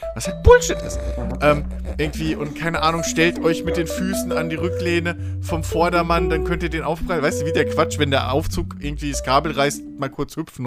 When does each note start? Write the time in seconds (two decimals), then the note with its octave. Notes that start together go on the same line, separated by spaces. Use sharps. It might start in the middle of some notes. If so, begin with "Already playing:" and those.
0.03 A1 E5
0.25 D5
0.32 E3
0.48 B4
0.63 A1
0.71 D5
0.94 B1
1.24 F#3
1.54 B1
1.85 D2
2.15 A3
2.46 D4
2.76 D2 D5
2.98 E5
3.06 B3
3.21 D5
3.37 D4
3.44 B4
3.67 D2 B4
3.90 D5
3.97 B3
4.13 E5
4.28 D2 B4
4.36 D5
4.58 F#2 B4
4.89 D4
5.19 F#2
5.49 B1 D5
5.72 A4
5.80 F#3
5.95 E4
6.10 B1
6.18 F#4
6.41 B1
6.71 E3
7.01 B3
7.31 F#2 B4
7.62 A3
7.92 F#2
8.23 A1
8.53 F#3
8.83 A1
9.14 B1 D5
9.44 A3
9.75 D4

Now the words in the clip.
Was halt Bullshit ist. Ähm, irgendwie, und keine Ahnung, stellt euch mit den Füßen an die Rücklehne vom Vordermann, dann könnt ihr den aufprallen. Weißt du, wie der Quatsch, wenn der Aufzug irgendwie das Kabel reißt, mal kurz hüpfen